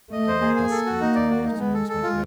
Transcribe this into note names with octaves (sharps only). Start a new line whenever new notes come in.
A3 D#5
C5
A#3 G#4
G#5
A4
F#4
A#3 D#4
D5
F#4
D#4
G#3 B3
A4
A4
F4